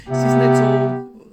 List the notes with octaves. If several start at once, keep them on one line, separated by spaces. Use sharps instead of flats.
C3 B3 G4